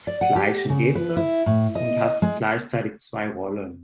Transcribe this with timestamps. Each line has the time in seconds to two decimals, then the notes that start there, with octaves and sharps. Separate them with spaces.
0.07 D5
0.21 F#5
0.36 G4
0.70 C#3
0.95 B4
1.17 E4
1.46 A2
1.75 D#5
2.22 G#3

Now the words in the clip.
gleichen Ebene und hast gleichzeitig zwei Rollen.